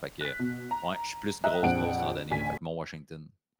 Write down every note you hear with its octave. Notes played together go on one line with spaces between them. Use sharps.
F#6 B6
B2
A#5
D#5 E5 A#5 F#6
A#1 F2 C4 F#5 D7
A1 D2 G#5 B6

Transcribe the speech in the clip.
Fait que, ouais, je suis plus grosse, grosse randonnée. Fait que mon Washington.